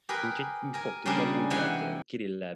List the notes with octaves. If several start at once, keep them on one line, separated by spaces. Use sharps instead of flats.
G4 G#4 A#4 B4
A#4 G#5
C#3 G3 A#3 D4 G#4
C3 E3 G#3 G4 F#5 G#5